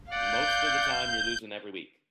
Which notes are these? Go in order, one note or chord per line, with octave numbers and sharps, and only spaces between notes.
D5 F5 F#5 G6